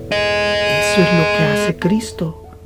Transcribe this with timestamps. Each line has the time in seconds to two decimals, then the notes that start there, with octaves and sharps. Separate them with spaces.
0.12 G#4 D#5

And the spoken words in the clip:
Eso es lo que hace Cristo